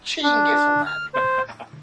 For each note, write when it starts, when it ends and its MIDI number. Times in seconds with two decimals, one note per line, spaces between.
0.23 0.82 62
0.86 1.06 89
1.14 1.42 72